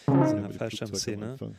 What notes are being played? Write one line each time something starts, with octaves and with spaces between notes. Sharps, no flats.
C#3
F3
D#4